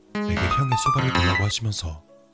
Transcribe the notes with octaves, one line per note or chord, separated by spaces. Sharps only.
G#3
A#1
D#6
A5
D6
F2
F2
B6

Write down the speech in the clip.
내게 형의 수발을 들라고 하시면서